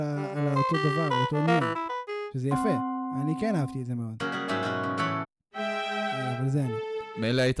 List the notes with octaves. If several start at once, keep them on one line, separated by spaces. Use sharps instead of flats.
G3
D3
C5
G4
B4
D4
A#3
E3
E4
B4
G#4
C4 F#5 C6
C#3 F#3 A#3 C#4
G3 F#4 G#4
G#2 F#3 F#4 G4 E5 G#5
B2 B3 C#4 F#4
C#3
A2 E3 A4 C#5 F#5 B5
G#3 E5 G5
A4